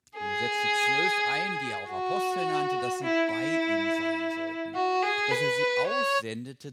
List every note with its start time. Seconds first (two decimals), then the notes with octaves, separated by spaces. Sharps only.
0.19 G#4
1.90 F#4
3.03 E4
3.32 E4
4.75 F#4
5.03 G#4
5.31 B4
5.88 C#5